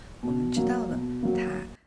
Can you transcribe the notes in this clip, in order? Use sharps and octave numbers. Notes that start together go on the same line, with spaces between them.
B2
F#3 A#3
B2
F#3 A#3